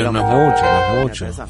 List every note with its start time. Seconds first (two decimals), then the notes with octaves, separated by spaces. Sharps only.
0.19 A#4 F#5 G5
0.63 C5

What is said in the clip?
es kilómetros. mucho, no es mucho.